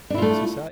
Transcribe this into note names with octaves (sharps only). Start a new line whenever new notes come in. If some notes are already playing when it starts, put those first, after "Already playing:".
A3 D4 E4 F4